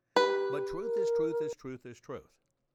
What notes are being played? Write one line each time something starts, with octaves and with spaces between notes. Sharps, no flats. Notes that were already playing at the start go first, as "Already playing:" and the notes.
G4 B4
A#4